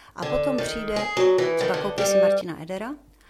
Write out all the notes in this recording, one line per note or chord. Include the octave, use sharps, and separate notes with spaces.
D3
D#3
G#4
F#3
E3
D#3
D3
G3